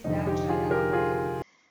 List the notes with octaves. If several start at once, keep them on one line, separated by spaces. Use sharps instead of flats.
F1 F2 D3 D#4
D#4 G4
F4 G#4
G4 A#4
F4 G#4